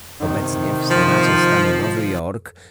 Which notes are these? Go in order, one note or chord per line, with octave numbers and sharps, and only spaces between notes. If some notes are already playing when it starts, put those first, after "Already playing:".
C3 D#3
F3